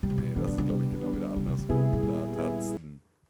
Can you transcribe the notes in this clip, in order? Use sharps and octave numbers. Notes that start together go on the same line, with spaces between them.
B2 G3
C3
B2
D#3 B3 D4
D3
C#3
C3 G3
C#3
B3 D4
D3
C#3 G3
C3
C#3
C3 B3 E4 G#4
B2
A#2 G3
B3 E4 G#4